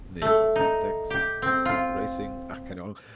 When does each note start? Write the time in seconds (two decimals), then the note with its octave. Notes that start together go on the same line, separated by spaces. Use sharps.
0.22 A3
0.56 D#4
1.10 G4
1.42 C4
1.65 F4